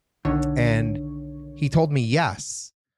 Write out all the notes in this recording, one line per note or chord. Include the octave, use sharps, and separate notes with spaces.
B1 D3 D#3 C#5